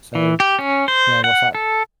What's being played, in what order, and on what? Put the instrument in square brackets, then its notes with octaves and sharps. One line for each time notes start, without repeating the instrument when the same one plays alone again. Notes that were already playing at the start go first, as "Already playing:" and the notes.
[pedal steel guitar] E3
G4
C#4
C5
F#5
A4